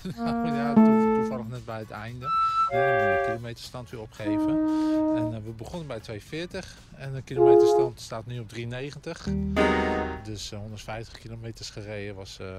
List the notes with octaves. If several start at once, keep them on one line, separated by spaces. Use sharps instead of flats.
A#3
A3 A4
E6
G4 C#5 F5
D#4
F4 G#4
D#2 G3
C3 D#3 F#3 G#3 B3 D#4